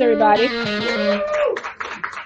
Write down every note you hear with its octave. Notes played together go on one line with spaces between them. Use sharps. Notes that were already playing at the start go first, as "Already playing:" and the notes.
Already playing: D4
B3
A#3
G#3
A#3
G#3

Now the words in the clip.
everybody.